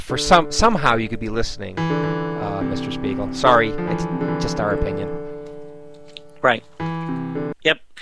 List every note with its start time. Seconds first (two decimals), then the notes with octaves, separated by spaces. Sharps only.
0.10 D3
1.77 E3
1.90 D3
2.04 E3
2.61 C3
3.04 C3
3.45 D3
3.78 F3
3.87 E3
4.12 C3
4.21 D3
4.28 E3
4.71 D3
6.80 E3
7.08 C3
7.35 D3